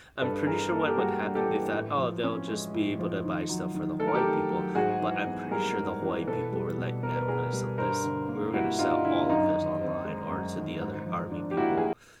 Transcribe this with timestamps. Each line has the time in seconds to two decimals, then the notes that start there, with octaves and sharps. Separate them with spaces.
0.21 G2 A4 B4
0.46 E3 G#4 A#4
0.72 A#3 A4
0.80 A#4
0.87 G4 A4
0.97 G3 F#4 G#4
1.23 G2
1.35 G4 A4
1.48 E3
1.72 A2
1.97 F3
2.24 C#4
2.48 G#3
2.74 A2
2.99 F3
3.24 D#3
3.49 F#3
3.75 D#3
3.99 A3 A4
4.07 A#4
4.15 G4 A4
4.25 D#3
4.50 F#3
4.75 G#2 F#4 G#4
5.01 E3
5.27 B3
5.51 G3 G#4 A#4
5.76 G#2
6.02 E3
6.27 B2 A4 B4
6.52 G3
6.78 B2
7.03 B3 A#4
7.16 B4
7.28 B2 G#4 A#4
7.53 G3
7.78 G2 A#4 C5
8.04 D3
8.28 A#3
8.54 G3 E4 F#4
8.79 G2 D#4 F4
9.04 D3 E4
9.29 F#2 D#4
9.54 D#3
9.81 C4
10.05 G#3
10.30 F#2
10.56 D#3
10.81 G#2
11.06 F3
11.31 D4
11.51 G4
11.57 A#3 E4 F#4
11.78 G#4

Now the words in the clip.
I'm pretty sure what would happen they thought oh they'll just be able to buy stuff for the Hawaii people but I'm pretty sure the Hawaii people were like nah we're gonna sell this we're gonna sell all of this online or to the other army people